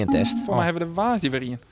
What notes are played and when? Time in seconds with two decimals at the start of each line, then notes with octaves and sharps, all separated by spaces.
0.08 C#4
0.16 A#3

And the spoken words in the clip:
geen test. Voor mij hebben we de waas die weer in.